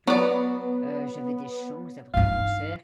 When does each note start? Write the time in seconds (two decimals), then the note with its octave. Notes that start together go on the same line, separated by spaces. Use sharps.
0.07 F#3 B3 D5
2.14 G2 D#4 F5